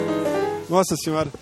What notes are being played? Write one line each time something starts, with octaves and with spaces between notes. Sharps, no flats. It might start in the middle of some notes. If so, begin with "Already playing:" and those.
Already playing: G2 E3 G#3
D#4
D4
G4
G#4